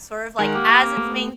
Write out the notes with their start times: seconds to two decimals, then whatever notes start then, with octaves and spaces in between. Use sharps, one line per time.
0.39 D#3 G#3 A#4 F#5
0.55 A#3 G4
0.97 A3 B3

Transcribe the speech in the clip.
sort of like as its main